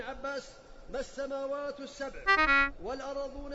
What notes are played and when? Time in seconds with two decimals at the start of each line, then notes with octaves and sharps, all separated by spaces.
2.28 G4
2.37 D#4
2.47 C#4